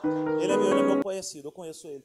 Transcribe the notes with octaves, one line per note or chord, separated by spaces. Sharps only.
D#3 B4
A#4
G#3 B3 B4
C#4 C#5